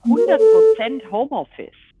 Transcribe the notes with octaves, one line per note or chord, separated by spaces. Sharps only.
A#3
A#4
C#5
A4